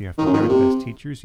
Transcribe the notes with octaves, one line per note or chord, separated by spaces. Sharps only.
D#3
F#2
D#3
A#2
C3